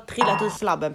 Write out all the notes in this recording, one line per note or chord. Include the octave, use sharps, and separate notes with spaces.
B5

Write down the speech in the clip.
trillat ut slabben